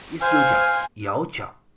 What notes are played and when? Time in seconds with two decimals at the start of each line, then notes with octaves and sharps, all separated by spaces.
0.22 C5 F5 G#5